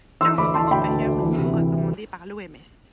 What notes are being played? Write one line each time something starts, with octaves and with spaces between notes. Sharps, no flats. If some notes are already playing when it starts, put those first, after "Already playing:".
E3 C6 E6
D2 B5 D6
E3 A5 C6
C6
D2 G5 B5
D2
D2
E3
C3
E3